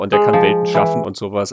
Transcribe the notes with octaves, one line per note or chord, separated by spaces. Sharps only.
G#3
F3
E3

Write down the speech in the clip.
und er kann Welten schaffen und sowas.